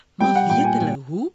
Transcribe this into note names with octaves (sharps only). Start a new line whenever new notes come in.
G3 G5
F#5
A#2 G5
G#5
A#2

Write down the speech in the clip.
Maar weet hulle hoe?